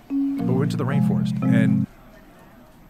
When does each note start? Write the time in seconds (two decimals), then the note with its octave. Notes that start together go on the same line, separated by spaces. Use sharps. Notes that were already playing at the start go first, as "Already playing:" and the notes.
0.10 C#4
0.37 A#2 F3 A#3
0.89 C3 F3 G#3
1.42 C3 F3 G#3 C4